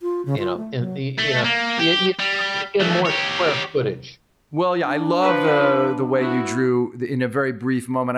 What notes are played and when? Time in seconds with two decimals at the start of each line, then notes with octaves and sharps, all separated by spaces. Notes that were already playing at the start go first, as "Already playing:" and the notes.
0.02 F4
0.26 C#3
0.39 F4
0.57 A3
0.79 F#3
1.19 A3
1.45 A#3
1.79 G4
2.20 G3
2.80 E3 A3
3.05 G4 C#5
4.83 D4
5.22 F3 B4
6.17 B3 E4 F#4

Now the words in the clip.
You know, and you know he he, had more square footage. Well, yeah, I love the the way you drew in a very brief moment.